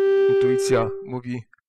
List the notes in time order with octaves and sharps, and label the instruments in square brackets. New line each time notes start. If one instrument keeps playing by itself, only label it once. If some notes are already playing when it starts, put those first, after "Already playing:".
Already playing: [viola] G4